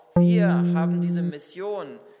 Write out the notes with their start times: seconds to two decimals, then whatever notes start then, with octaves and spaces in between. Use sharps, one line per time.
0.16 F3